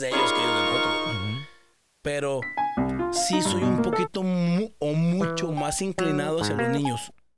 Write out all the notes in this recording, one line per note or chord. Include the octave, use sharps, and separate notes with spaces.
G3 C#4 D#4 F4 G#4 A#4 C#6
B6
G#5
C2
F4
F5
D#4
G2
B2
A#3
A4
E3
G5
F#3
G#2
A#3
G#5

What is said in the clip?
de ellos que ellos de nosotros, güey pero sí soy un poquito mu- o mucho más inclinado hacia los niños